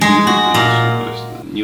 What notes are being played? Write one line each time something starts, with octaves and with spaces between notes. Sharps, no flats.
G#3
F#4
A#2